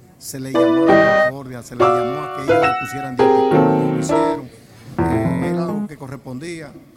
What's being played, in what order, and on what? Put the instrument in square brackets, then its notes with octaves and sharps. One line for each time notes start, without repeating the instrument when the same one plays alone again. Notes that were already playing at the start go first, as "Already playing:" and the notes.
[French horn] E4 [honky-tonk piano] B4 D5
[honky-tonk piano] G#1 G3 G5 [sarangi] D#5
[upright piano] F#4 D5 F5 D6 E6
E4 B4 F5
F#5 E6 A#6 E7
C4 G4 G#4 A#4
D#3 F#3 A#3 C4 A4
D4 E4 A#4
[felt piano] E2
A2
F1
F3
G#3